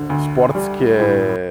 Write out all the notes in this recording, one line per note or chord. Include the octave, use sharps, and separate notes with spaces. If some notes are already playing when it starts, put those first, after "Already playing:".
Already playing: D3
D2
G3
A2